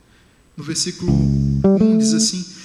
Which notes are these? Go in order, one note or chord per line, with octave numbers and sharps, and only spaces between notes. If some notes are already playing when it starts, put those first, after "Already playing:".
C#2
G3
A3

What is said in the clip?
No versículo 1 diz assim: